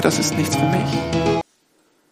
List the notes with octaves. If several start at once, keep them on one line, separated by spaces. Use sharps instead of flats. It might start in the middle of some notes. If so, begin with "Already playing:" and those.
Already playing: G2
D#3
G2
C#3
E2
E2
E3
G#4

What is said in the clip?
das ist nichts für mich.